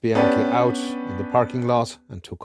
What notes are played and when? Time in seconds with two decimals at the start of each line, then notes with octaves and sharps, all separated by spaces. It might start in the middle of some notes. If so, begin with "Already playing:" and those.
0.15 B3 C#4 D4 G4 B4 D5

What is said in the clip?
Bianchi out in the parking lot and took